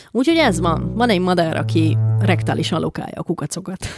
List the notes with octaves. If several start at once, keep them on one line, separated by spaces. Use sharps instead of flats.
B1
A2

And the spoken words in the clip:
Úgyhogy ez van. Van egy madár, aki rektálisan lokálja a kukacokat.